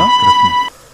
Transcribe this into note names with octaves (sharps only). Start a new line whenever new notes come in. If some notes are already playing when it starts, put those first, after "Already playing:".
Already playing: B5